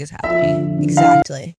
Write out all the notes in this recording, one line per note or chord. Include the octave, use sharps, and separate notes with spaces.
F3 E5
D3
F2
D3
E4 F5